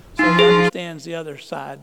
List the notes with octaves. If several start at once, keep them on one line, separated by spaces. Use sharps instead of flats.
F3 D#4 F4
G#4